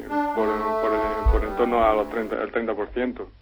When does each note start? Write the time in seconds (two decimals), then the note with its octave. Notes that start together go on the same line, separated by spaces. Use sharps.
0.09 D4
0.35 A3
1.25 B3
1.44 G3
1.71 D2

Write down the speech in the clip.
por, por, por en torno a los 30, el 30%.